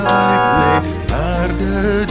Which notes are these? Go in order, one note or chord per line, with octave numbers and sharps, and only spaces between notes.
B3 C#5 G#5 F6